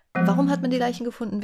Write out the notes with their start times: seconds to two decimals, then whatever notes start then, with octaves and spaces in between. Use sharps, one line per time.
0.15 F3 G#3 B3